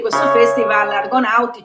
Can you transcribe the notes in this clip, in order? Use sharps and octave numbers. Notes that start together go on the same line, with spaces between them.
C#3 C#5 E5